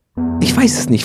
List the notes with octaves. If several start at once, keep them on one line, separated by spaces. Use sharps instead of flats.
F2 B3
D3
D3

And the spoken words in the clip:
Ich weiß es nicht.